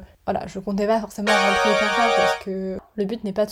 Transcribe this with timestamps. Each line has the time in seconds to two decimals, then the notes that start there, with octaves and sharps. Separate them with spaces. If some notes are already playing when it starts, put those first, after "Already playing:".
1.27 A#4 C#5 D#5 F#5 G5 D6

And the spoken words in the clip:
voilà, je comptais pas forcément rentrer hyper tard parce que le but n'est pas de